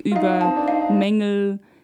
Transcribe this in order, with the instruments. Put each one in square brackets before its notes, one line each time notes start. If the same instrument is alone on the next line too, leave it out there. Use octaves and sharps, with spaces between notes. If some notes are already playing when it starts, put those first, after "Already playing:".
[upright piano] F4
[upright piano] D#4 [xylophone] F5
[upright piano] C4 [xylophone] A5
[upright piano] D4
[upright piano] D#4 [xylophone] F5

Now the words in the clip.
über Mängel